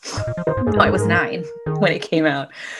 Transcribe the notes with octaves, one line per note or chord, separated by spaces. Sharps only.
G#2 D#5
A#2
F3
D#3 C5
G#2
G2 G#4
G#2 C5
G2 A#4
G#4
G#2 A#4
D#3 G#4